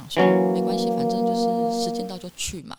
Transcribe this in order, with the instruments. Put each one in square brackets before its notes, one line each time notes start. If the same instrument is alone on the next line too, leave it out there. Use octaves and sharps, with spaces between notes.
[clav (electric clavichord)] E3 F#3 C#4 [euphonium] A#3